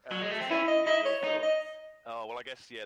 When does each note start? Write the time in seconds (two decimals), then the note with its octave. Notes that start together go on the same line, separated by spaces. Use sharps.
0.11 F#3
0.21 G#3
0.31 A3
0.40 C4
0.49 C#4 E4
0.68 D#5
0.86 E4 D#5
1.05 C#5
1.24 D#4
1.43 D#5